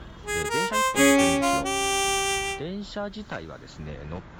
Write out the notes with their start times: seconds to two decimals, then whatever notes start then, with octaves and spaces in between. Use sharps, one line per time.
0.26 G#4
0.44 G#4
0.50 A#4
0.73 C5
0.95 C#4 G#4
1.18 G4
1.42 F4
1.65 G4